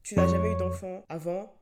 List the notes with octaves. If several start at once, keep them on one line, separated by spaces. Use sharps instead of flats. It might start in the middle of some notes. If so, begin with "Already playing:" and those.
F2 C#5 C#6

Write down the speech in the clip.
Tu n'as jamais eu d'enfant avant.